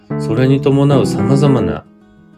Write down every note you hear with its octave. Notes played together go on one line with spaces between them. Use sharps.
D2 D3 A3
C2 C3 E3 F#3
G3
A3